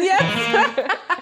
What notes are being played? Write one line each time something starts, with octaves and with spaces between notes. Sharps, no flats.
E3
G#3
A#3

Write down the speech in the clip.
jetzt?